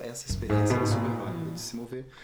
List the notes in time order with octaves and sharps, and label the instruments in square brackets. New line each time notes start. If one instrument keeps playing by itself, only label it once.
[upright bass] F#2
G#2
B2
A#2